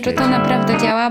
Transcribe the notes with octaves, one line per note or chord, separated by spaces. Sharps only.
D3 G3 C4 E4
A#3 D4 D#4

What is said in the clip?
czy to naprawdę działa,